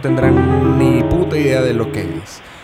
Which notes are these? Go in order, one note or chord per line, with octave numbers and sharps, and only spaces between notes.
E4
F2 D3 G3 F#4
G4
G#4
E4
C#4
D#4